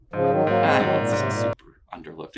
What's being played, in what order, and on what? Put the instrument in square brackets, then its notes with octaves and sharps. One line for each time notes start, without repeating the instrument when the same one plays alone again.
[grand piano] G#2 [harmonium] C#3 F3
[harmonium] D#3 F#3
[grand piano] G#2 [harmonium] F#3 A#3
[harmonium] G#3 C4
[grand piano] G#2 [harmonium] D#3 F#3
[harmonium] A#2
[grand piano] G#2 [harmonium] C3
[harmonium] A#2